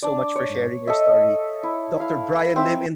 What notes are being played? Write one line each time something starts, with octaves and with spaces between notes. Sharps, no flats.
D4 D5
C#5
A4 D#5 E5
E4
E4 F5
C4 E5 E6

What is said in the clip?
so much for sharing your story. Dr. Brian Lim in